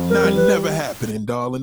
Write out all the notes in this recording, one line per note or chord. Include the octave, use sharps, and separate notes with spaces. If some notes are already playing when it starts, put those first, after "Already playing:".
Already playing: F2
A#4
G3
B4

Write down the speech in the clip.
Not never happening, darling.